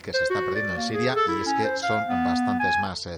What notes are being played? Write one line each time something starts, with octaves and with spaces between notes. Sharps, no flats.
C5
F#4
D5
A#3
G#4
A4
E4
C#4
C5
F5
B3
G#5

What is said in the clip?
que se está perdiendo en Siria y es que son bastantes más